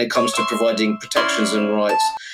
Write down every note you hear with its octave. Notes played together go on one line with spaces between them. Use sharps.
C#5
E5 C6
C#4 E4 D5 C6
A5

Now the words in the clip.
it comes to providing protections and rights